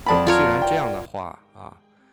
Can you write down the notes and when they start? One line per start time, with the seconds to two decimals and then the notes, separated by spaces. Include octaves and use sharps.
0.07 F2 D5 F#5 A5 B5
0.27 F4 A#4 C#5
0.62 G5